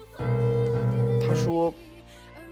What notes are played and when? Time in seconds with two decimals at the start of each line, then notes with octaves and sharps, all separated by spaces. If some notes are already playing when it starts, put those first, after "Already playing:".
0.19 B1 A#2 G3
0.73 B1 A#2 G3
1.28 D#3 G3 B3 D#4